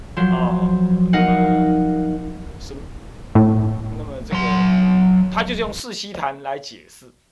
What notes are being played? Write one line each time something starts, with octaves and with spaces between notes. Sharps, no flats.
F3 F#3 C5
D#4 A#4 D#5 F5 F#5
A2
F#3 C6